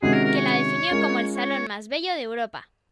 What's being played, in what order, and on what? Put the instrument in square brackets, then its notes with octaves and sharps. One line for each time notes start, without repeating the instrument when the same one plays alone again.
[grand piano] C3 D#3 G#3 C#4 F#4 [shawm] G#4
[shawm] A#4
A#4
C#5
[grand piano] G#3 C#4 F4 A#4
[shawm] C#5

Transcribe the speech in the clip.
que la definió como el salón más bello de Europa.